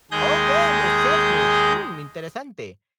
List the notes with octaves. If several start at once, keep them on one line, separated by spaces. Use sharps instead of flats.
D#2 G#3 G#4 G6 A#6